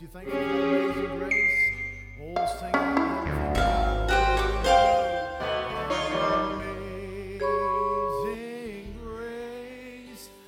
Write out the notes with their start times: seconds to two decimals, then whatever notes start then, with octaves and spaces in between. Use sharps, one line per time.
0.24 C#4 G4 G#4
1.31 C7
2.36 F5
2.74 C#4
2.97 E4
3.26 D2
3.55 G#1 E5 F5
4.08 F#4 G4 C5
4.37 C#5 D6
4.64 C5 F5 G5
5.40 B2 A3 B3
5.70 A3
5.90 D#4 F4 C#5
6.11 D#2 G3
7.40 G#4 C#5 B5 C#6